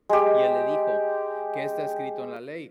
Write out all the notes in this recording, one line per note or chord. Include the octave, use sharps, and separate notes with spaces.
G#3 G4